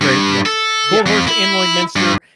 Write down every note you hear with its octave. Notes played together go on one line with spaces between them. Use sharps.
G2
A4
F2
E4
G2